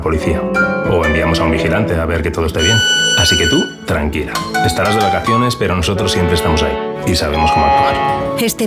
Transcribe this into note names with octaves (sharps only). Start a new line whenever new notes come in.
F#3 G3 C4 F#4
G5 F6
E3 D#4 D5
E2
F#6
C6
F#5
G4
G5
C#6
F#3 A3
C#3 G#5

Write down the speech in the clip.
policía. O enviamos a un vigilante a ver que todo esté bien. Así que tú, tranquila. Estarás de vacaciones, pero nosotros siempre estamos ahí y sabemos cómo actuar. Este